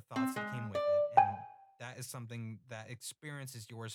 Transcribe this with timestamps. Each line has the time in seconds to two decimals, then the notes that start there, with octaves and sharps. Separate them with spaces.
0.16 C4
0.36 G#3
0.75 D5
1.17 G5 G#5